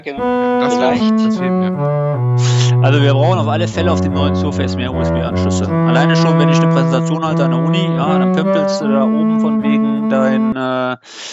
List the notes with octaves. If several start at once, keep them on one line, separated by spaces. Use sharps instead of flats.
B3
A3
F#3
D3
B2
B2
A2
F#2
F#2
F#2
E2
F#2
E3
E3
F#3
G3
A3
A3
A3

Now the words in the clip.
genau. ja das Vielleicht. das fehlt mir Also wir brauchen auf alle Fälle auf dem neuen Surface mehr USB-Anschlüsse. Alleine schon, wenn ich eine Präsentation halte an der Uni, ja, dann pimpelst du da oben von wegen dein äh,